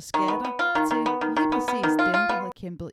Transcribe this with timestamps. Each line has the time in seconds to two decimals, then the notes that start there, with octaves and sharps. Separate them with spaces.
0.14 D#3
0.28 B3
0.45 B3
0.59 F4
0.75 D#3
0.91 D#3
1.06 B3
1.21 D#3
1.36 D#3
1.52 B3
1.68 B3
1.83 D#3
1.99 F4
2.14 F4
2.29 B3